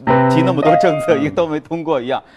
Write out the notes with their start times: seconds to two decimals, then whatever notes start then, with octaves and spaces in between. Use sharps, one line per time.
0.07 C3 C4 B4
0.63 D#5 F5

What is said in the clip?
提那么多政策一个都没通过一样。